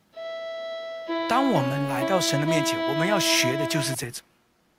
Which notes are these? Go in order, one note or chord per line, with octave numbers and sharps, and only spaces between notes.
E5
E4
C#4
E4
E4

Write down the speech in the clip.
当我们来到神的面前，我们要学的就是这种。